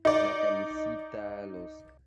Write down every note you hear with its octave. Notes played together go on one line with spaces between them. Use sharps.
D#4 D5